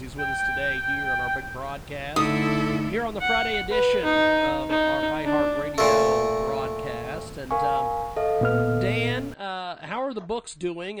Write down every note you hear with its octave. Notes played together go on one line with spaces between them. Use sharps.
G5
D3 A3 D#4 E4 A4 D#6
F#5
B4
D#4
D#4
D4
A#2 A3
A#4 F5 G#5 C#6
A4 D#5 F5
A#2 B3 F6